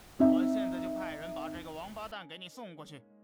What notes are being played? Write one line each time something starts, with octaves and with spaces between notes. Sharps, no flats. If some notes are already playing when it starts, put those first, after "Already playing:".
C4 D#4 E5